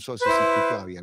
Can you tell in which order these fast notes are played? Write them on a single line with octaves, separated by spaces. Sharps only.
B4 C5 E4